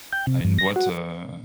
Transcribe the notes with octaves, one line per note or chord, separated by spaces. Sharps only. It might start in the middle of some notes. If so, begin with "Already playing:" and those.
G5
C3
G2
A#6
F#4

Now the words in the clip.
à une boîte. Euh,